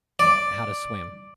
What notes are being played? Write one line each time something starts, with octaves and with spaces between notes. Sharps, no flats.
D5